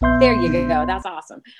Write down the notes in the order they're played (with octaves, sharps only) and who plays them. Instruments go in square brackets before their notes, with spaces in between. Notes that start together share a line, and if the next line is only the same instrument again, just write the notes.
[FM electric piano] A#1 B3 E5 C6 G6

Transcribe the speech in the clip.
there you go. That's awesome.